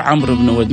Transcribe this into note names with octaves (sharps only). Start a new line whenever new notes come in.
B3